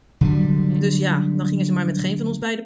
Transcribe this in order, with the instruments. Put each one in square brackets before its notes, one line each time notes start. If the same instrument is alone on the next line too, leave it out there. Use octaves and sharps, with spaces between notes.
[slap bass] D3 F#3 G3